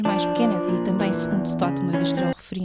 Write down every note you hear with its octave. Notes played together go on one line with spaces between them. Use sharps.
F3 D4
F3
A#2
E3
E2
C#3
E3 C#4
C4